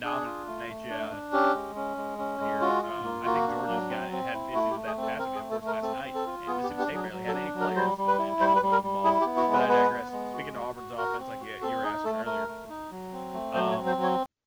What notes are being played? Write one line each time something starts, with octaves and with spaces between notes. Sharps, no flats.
D4 G#4
F4
A3
A3
D4
D4
C#4 G4
G#3
C#4
G#3
C#4
G#3
F4 F#4
F4
A#3
A#3 F#4
D4
F#3
C4
C4
E4
A3 F#4
G4
A3
G#4
C4
A4
C4 A#4
G#4
A3
A4
A3
A#4
C4 A4
C4
A4
F4
B3 G#4
G4
D4
G4
F#3 G#4
F#3
A4
D4
F#3
A#4
G3 C5
G3
B4
E4
G3 C5
B4
G3
A#4
G3
E4 G#4
G4
B3
F#4
G#3
B4
B3 B4
B3
G#3
F#4
F#4
F#4
F#4 A#4
C4
F#4
C4 A4
D#4 G#4
A3 A4
A3 A#4
A3
D#4
F#3
C4
A3
F#3 C5
C#5
C4
C5
F#3
C#5